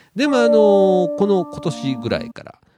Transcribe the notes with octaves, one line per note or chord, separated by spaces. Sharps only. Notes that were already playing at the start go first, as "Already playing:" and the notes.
D4
A#3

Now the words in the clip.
でもあのー、この今年ぐらいから、